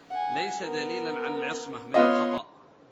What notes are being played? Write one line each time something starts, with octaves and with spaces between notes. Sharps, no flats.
F#5 G#5
B3 A#4
B3 F4 C#5 D#5 C6